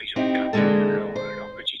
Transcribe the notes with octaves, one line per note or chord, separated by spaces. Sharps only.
C4 D#4 E4 G4
D3 E3 F#3 G#3 A#3 A4
C5